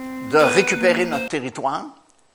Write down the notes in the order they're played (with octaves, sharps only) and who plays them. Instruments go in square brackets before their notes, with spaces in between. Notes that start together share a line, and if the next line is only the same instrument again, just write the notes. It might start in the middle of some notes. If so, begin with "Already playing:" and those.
Already playing: [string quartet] C4
[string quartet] B3 [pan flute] B4
[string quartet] A#3
[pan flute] C5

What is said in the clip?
de récupérer notre territoire,